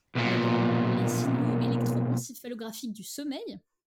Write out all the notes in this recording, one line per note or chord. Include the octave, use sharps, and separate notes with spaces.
B1 A#2